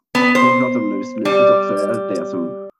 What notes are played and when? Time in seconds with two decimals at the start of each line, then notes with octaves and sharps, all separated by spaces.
0.15 B3
0.35 C5
1.25 G3